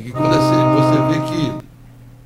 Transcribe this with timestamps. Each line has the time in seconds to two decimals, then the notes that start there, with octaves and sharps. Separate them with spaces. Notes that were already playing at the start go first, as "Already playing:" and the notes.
0.13 C3 D#4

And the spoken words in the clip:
E quando você vê que